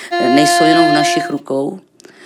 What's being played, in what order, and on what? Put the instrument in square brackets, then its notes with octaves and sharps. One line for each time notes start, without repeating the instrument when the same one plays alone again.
[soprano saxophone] F4